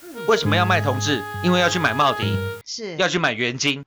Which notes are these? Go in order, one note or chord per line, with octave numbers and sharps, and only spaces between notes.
A#4
G#2 G#4
G2
G#2 A#4
G2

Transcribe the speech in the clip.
嗯为什么要卖同志？因为要去买茂迪，是要去买元金。